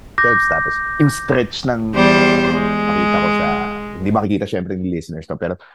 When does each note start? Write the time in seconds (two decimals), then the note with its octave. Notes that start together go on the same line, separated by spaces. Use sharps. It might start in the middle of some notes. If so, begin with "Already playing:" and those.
0.18 D6 G6 A#6
1.95 E2 G3 C5
2.54 G#3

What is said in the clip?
shelves. Tapos, yung stretch ng, eto, pakita ko sa, hindi makikita syempre ng listeners to, pero